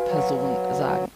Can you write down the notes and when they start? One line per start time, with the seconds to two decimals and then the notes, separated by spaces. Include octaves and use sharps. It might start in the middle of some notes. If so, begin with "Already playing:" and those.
Already playing: F#4 B4 F5 G#5
0.09 F#3
0.41 F#3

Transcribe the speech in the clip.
Person sagen,